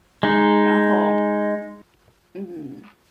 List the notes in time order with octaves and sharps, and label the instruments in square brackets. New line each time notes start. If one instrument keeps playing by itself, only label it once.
[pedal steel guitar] G#3 D#4